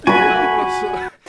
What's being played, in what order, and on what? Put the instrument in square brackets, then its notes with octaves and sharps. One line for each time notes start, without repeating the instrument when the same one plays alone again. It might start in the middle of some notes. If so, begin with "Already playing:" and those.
[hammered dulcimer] F#4 B5 [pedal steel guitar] G#5